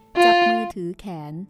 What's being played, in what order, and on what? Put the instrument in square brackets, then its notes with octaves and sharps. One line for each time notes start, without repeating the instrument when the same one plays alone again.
[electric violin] F4